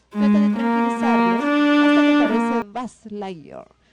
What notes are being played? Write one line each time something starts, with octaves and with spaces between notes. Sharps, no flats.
G#3
A#3
A#3
D4
A#3